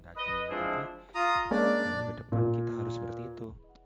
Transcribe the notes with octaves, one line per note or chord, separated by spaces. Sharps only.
B4 D#5
F3 G#3 C4 D4 E4 G#4
F4 A#5 D#6
G#3 A#3 C#4 D4 D5
A#2
A#2